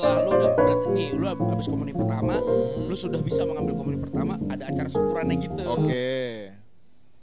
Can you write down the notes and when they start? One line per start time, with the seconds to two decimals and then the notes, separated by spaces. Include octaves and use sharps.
0.03 A#1 C5 D5
0.16 C#5 D#5
0.31 A#2 G3 C5 D5
0.44 C#5 D#5
0.58 A#1 B4 C#5
0.85 A#2 G3
1.12 A1
1.40 A2 F3
1.67 A1
1.94 A2 F3
2.22 B1 C5
2.34 B4
2.47 A#2 G3 A#3 A#4 C5
2.76 B1
3.04 A#2 G3 A#3
3.31 F#1 A#4 C5
3.59 E2 C#3 F3 A3
3.86 F#1
4.13 E2 C#3 F3 A3
4.41 G1
4.68 F2 C#3 F3
4.95 G1 G#4 A#4
5.22 F2 C#3 F3
5.50 D#2
5.77 D#3 G#3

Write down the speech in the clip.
Setelah lu udah berarti nih lu abis komuni pertama, Hmm. lu sudah bisa mengambil komuni pertama, ada acara syukurannya gitu. Oke.